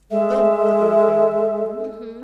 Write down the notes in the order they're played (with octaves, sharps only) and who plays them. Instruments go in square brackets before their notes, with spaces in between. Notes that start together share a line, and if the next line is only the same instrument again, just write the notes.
[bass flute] G#3 [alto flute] A4 [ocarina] E5